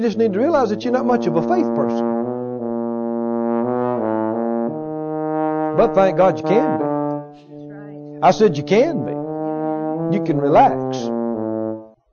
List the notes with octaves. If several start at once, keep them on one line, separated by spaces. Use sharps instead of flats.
A2
A#2
B2
A#2
B2
A2
A#2
D#3
D#3
D3
D3
D#3
E3
C#3
C3
A#2
A2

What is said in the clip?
just need to realize that you're not much of a faith person. But thank God you can be. I said you can be. You can relax.